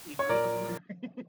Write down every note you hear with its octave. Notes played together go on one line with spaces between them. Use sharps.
C#5
A#2 A#4 D5